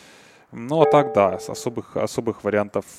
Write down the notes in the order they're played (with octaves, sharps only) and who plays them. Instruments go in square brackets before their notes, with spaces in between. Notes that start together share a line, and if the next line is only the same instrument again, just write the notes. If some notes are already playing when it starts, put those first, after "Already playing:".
[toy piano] A4 D5 G5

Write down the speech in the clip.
Ну, а так, да, особых, особых вариантов...